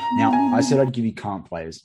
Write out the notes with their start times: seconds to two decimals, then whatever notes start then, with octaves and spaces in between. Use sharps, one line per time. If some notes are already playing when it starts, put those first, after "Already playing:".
Already playing: A#5
0.10 B3
0.20 C#4
0.29 B3 G#5
0.39 C#4
0.48 B3
0.58 C#4
0.66 B3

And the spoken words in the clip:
Now, I said I'd give you current players.